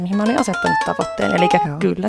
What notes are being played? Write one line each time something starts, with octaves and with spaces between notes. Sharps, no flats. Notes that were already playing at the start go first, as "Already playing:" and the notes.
C#5
C5
C6
F5
A5
C#5
E5
F5
G#4
G#4